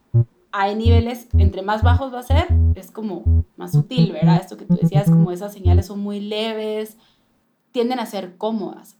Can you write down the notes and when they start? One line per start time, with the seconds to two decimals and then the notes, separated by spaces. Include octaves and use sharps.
0.14 A#2
0.85 F2
1.33 E2
1.82 F2
2.30 E2
2.49 E2
3.26 E2
3.73 D3
3.97 E3
4.22 E3
4.69 F3
4.82 E3
4.94 D3
5.06 E3
5.65 F2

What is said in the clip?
hay niveles, entre más bajos va a ser, es como más sutil, ¿verdad? Esto que tú decías, como esas señales son muy leves, tienden a ser cómodas.